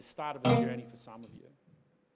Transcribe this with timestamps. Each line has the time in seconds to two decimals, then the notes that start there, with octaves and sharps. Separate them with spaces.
0.45 B2 A#3